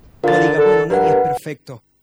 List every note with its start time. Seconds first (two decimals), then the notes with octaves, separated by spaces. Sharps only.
0.24 D3 F4 A#4 A6
0.58 D3 A4
0.90 G2 A#4 B4 F#5